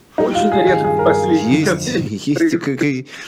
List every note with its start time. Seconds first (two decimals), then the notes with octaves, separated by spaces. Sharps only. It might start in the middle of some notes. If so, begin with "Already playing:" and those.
0.18 G3 D#4
0.35 F4
0.40 G3
0.52 G#4
0.62 D#3 G#4
0.84 G2 G#4
0.99 A#4
1.07 G2 G#4
1.28 G2
1.50 D3
1.72 F2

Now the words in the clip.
очень редко последние. Есть, есть как и